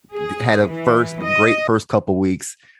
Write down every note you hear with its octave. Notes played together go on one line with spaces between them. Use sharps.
G#4
E3
D#5